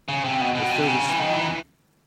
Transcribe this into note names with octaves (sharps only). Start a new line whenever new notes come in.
C#3
C3
B2
B2
C3
C#3
E3
D#3
E3